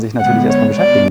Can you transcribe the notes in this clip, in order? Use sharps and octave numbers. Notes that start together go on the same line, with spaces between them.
D3 G#3 B3 F#5
C#5
B2 D5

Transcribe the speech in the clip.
sich natürlich erstmal beschäftigen,